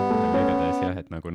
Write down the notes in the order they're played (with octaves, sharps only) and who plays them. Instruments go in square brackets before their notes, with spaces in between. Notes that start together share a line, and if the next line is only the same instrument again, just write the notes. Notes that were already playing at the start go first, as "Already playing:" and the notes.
Already playing: [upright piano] G2 [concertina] B3
[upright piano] A3
C#4